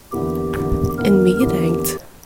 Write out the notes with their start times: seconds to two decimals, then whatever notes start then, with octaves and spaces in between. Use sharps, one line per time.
0.12 E2 D3 A#3 E4 G4
0.55 E2 D3 A#3 E4
0.98 E2 D3 A#3 E4 A#4
1.41 E2 D3 A#3 E4 G4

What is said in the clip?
En meedenkt